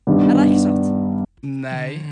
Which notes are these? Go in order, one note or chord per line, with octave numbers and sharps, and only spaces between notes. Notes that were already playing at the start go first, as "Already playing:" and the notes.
G2 D#3 G3 B3